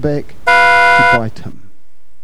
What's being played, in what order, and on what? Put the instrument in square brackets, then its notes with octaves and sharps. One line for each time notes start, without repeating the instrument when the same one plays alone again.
[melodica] B4 F5